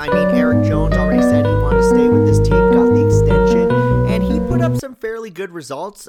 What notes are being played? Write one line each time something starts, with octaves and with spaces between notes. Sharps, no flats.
B4
F#3 D5
B3
G#2
G#1
F#3 D#5
B3
D5
G#2
B4
G#1
F#3 A#4
B3
G#2
G#1
F#3 A#4
B3
G#2
G#1
F#3 A#4
A#3
B2 B4
B1
F#3
A#3
B2